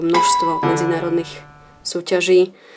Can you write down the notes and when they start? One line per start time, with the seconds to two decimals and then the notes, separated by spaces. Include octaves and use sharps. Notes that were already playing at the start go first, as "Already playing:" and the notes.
0.14 B5
0.63 D3